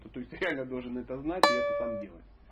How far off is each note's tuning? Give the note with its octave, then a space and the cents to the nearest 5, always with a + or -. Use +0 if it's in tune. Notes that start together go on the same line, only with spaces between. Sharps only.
D5 -30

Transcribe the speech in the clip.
То есть реально должен это знать и это сам делать.